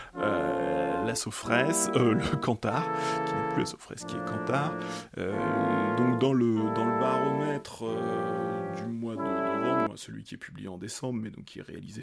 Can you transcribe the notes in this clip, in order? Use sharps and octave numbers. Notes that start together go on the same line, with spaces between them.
F3 C#4 F4 A4
G3 A#3 E4
C#3 E3 A#3 E4 A4
A2 F3 A#3 D4
E3 A#3 C#4 F4 A4
G3 A#3 E4 A4
G2 F3 C#4 G4
G3 C#4 E4 A4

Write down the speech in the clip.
euh, la Sofres, le Cantar, qui n'est plus la Sofres, qui est Cantar. donc dans le dans le baromètre du mois de novembre, celui qui est publié en décembre, mais donc qui est réalisé